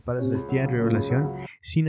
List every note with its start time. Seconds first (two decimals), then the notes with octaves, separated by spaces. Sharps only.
0.19 C3 C#4
0.35 C#2
0.49 F#3
0.65 C#3
0.79 A#2 C#4
0.94 C#2
1.10 F#3
1.24 C#3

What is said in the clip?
Padre Celestial, revelación, sin